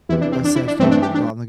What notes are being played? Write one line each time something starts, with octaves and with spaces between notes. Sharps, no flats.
E2 C3 E3 E4
D4
C4
D4
E4
D4
G2 E3 A3 C4
D4
G4
D4